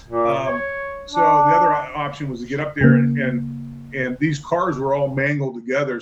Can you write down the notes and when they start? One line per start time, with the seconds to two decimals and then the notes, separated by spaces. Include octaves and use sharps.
0.08 A#2
0.43 C#5
1.11 D4
2.81 C#3 A#3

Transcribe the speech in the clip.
Um, so the other option was to get up there and, and and these cars were all mangled together.